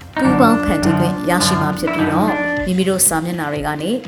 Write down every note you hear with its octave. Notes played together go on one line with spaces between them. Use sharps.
D#4
F#2 D3 F3 D4
F#2 D3 F3
F#2 D3 F3
E4
F#2 D3 F3 D#4
D4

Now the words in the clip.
ပူးပေါင်းဖန်တီးခွင့်ရရှိမှာဖြစ်ပြီးတော့မိမိတို့စာမျက်နှာတွေကနေ